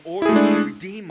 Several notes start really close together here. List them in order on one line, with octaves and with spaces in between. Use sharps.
E4 G#4 A3 G#3 D4